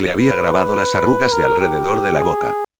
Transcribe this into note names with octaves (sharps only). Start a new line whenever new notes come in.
B4
A#4
G4
G#4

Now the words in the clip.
le había grabado las arrugas de alrededor de la boca.